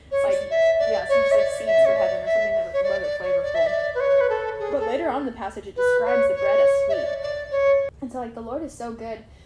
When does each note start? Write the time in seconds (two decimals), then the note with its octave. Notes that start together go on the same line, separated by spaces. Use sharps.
0.11 C#5
0.30 D5
0.50 E5
0.79 D5
1.09 C#5
1.31 E5
1.37 D5
1.66 E5
1.85 C#5
1.96 D5
2.25 E5
2.73 C#5
2.83 D5
3.02 D5
3.22 C#5
3.42 D5
3.54 E5
3.66 D5
3.94 B4
4.00 C#5
4.20 B4
4.29 A4
4.59 G#4
4.79 A4
5.76 B4
6.05 C#5
6.35 C#5
6.89 E5
6.93 D5
7.22 D5
7.51 C#5